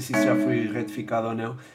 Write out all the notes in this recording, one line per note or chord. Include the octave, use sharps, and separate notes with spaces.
G#3 B3 D#4 C#5 E5